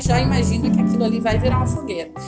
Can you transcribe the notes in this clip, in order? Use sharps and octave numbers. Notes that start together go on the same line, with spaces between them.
D#1 D2 C3 E3
E2 C#3 F#3
F#3 A3 B3 D4
F1 G2 D3
C2 F#2 A#2 A#3